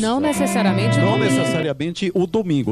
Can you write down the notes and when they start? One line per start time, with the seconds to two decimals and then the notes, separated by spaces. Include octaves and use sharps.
0.24 E4
0.33 G3 F4
0.57 E4
0.69 A#2
0.81 E4
1.04 C3 E4